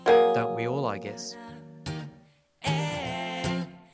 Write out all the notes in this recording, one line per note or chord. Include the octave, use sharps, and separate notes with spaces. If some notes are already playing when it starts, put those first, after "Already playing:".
F#3 A#3 G#4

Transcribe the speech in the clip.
Don't we all, I guess? Eh,